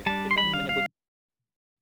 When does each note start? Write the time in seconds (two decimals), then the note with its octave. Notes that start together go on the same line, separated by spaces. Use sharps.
0.06 G3 D4 A5
0.31 C6
0.38 B5
0.54 F5
0.69 F5